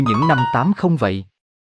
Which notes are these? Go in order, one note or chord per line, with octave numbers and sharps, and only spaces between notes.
D#6
C#6
B5
F#6
A#5